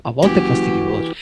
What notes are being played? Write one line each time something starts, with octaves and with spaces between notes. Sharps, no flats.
F#1 E3 F#4 G4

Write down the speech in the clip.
A volte è fastidioso.